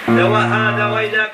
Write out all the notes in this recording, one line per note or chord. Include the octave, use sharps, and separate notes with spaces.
A#2